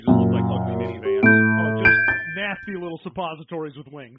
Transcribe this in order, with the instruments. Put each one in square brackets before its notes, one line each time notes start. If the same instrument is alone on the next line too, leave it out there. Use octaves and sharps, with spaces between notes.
[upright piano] F#2 A#2
[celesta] G4
[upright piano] A2 [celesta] G6 D7
[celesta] G6 G#6 [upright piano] D7
[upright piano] G6 [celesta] A6